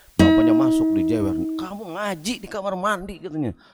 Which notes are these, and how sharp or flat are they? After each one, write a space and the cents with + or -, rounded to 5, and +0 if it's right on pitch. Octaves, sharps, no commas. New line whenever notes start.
D#4 +45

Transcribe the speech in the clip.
bapaknya masuk di jewer. Kamu ngaji di kamar mandi katanya.